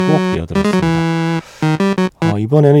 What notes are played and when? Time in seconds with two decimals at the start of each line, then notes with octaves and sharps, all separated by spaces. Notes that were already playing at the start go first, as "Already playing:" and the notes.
Already playing: F#3
0.55 G3
0.65 G#3
0.73 F#3
0.82 E3
1.62 D#3
1.80 G3
1.98 F#3
2.22 E3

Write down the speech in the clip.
곡 이어들었습니다. 어, 이번에는